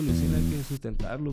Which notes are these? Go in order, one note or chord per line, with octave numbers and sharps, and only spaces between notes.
E2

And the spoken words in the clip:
alucin hay que sustentarlo,